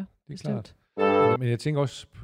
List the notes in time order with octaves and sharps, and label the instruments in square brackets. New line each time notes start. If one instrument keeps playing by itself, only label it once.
[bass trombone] G2 [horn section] A4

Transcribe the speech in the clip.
Det er bestemt. klart. Men, men jeg tænker også,